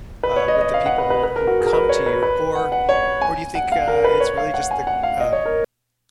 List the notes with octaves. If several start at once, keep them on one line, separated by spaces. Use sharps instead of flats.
B4
C#5
D#5
D#5
F5
F#5
B4
B4
B4
A#4
F#4
G#4
A#4
B4
C#5
B4
B4
F#5
F#5
C#5
G#5
F#5
F5
A#4
B4
C#5
F5
F#5
G#5
F#5
F5
D#5
C#5
A#4